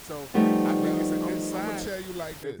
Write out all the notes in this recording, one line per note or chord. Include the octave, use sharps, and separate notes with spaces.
F3 G3 A3 B3 D#4